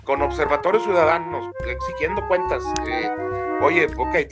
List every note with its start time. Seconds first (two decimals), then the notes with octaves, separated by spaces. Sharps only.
0.13 F4 G#5
0.41 G#4 A5
0.68 F4 A#5
0.96 F4
1.24 F4
1.51 C5
1.79 C5 C6
1.93 B5
2.06 G#4 A#5
2.20 A5
2.34 F#4 A5
2.62 D#4 G#5
2.90 B4 G5
3.03 F#5
3.17 F#4 F5
3.31 F5
3.44 D#4
3.72 D#4
3.99 D#4 A5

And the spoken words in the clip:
con observatorios ciudadanos, exigiendo cuentas. Eh, oye, ok,